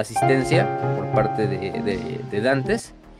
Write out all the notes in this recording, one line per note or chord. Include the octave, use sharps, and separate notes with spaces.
G5
C#3 F4 F5
C#3 G4 G5
C#3 G#4 G#5
C#3 G4 G5
C#3
A#3
C3
C3
G3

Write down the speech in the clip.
asistencia por parte de, Dantes.